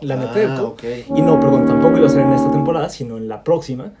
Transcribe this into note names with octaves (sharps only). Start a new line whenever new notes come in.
D#2 C#4